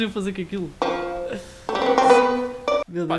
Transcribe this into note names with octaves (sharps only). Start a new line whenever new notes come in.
F3
A3
G3
C4
B3
C4
B3 B4
D5